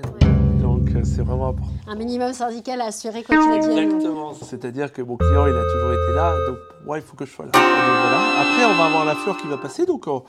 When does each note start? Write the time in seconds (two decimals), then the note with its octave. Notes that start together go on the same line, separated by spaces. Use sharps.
0.21 C#2 F#2 C3 E3
3.32 D#4
5.20 E2 A4 C5 D#6
7.54 C4 D4 D#4 F4 G4 F#5 A#5 E6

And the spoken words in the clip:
Donc, euh, donc euh, c'est vraiment important. Un minimum syndical à assurer quoi qu'il advienne. Exactement. C'est-à-dire que mon client, il a toujours été là, donc pour moi, il faut que je sois là. Et donc voilà. Après, on va avoir la fleur qui va passer, donc